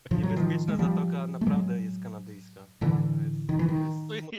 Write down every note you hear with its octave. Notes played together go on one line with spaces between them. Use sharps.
A2 F3
F#3
D#3 F3
G#3
F3 G3
A3
A2 F#3 G#3
A2 D3 E3
D#3
E3
D#3